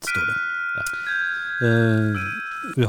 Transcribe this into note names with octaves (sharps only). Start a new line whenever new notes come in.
F6 F#6 B6 D7 D#7
G6 G#6
E6 D7 D#7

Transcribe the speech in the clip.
står det. Ja. Uh, vi